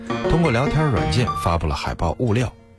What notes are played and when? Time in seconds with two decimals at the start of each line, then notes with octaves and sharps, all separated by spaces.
0.10 A#2
0.24 F#3
0.45 C7
0.66 A#3
0.97 D#3
1.27 D6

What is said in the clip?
通过聊天软件发布了海报物料，